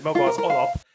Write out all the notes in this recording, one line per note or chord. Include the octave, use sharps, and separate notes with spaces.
F4
A#4
A#4
F5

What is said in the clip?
maga az alap,